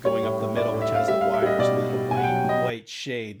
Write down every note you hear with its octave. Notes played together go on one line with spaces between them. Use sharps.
G3 C#5
A2
A2
A2 D5
A2
E5
A2 F5
G3 E5
F5
G3
E5
G3 D#5
B2 D5
G3
G3
B2 G#5
F#5
G5
F#3
G5
B2 D#5